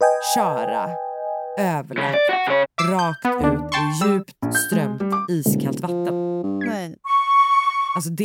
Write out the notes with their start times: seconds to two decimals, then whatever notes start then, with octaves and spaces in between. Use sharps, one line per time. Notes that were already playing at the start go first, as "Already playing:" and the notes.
0.01 B4 D#5 G5 G#5
1.98 C#3
2.14 D5
2.29 F#4 F#5
2.47 C#3 C#5
2.78 E5 D6 E6 C7
2.99 G6
3.25 B3
3.40 D#2 D4
3.72 G5 A5 C6 C#6
4.01 G3 E6
4.42 A#1
4.55 G6
4.72 G#3
5.00 G3
5.12 D6
5.46 D#1 B2 D3 G#3
5.88 F3
6.43 G2
6.61 G#6 B6 C#7
7.05 C#6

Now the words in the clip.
köra överlagt rakt ut i djupt strömt iskallt vatten? Nej. Alltså det,